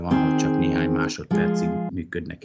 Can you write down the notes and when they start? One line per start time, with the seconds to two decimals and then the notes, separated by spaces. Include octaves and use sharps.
0.10 D#3 C4 G#4
1.31 F3 G#3 F4 G#4